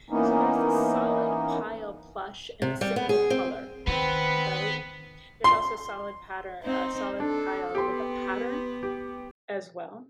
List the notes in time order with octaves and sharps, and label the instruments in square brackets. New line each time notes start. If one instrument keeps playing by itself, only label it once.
[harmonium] E3 A#3 B3 C#4 D#4
[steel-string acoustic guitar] C3
G3
B3
G#4
C4
[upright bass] D#3 [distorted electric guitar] B3 [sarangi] C4 [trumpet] B4
[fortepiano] C6
[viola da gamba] C4 D#4 C5
[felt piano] D4 [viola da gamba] A4
[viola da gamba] B3 [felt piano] G4 C6
[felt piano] G4